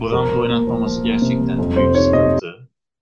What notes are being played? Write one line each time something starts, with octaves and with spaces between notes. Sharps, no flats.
F3 A#4
F3
A#3
F3
F3
A#3
C3
F3
F2
C3 C5
D#3 C#5
C3 D#5